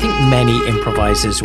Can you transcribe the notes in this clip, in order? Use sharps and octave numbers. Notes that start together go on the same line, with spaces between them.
G#4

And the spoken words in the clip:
think many improvisers